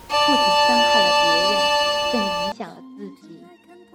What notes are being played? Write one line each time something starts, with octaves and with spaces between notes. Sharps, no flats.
D5 A5